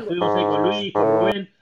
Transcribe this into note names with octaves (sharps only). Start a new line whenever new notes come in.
G#2
G#2
A2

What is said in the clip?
Estuvimos ahí con Luis, con Rubén.